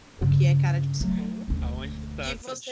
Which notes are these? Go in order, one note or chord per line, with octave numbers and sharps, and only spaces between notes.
G2 C#3
F#3 A3
E1 D2